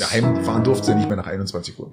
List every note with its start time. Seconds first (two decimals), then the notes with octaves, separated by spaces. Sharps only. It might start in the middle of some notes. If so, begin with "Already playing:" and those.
0.23 F#2 E3 E5
0.55 G#2 E3
0.87 D#3 F#5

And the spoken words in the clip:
Ja, heimfahren durfte sie nicht mehr nach 21 Uhr.